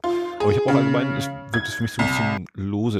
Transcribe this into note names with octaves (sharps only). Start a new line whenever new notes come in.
F4
G#4
C#3
G#6
C2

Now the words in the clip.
Aber ich habe auch allgemein, es wirkt es für mich so ein bisschen lose.